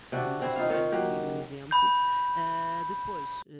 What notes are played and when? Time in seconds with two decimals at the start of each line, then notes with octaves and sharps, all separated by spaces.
0.12 C3 D4 F#4
0.42 C4 E4
0.56 D#4 F4 F5
0.70 D#3 F4 C#5
0.92 F#3 A#3 G4
1.71 B5 G6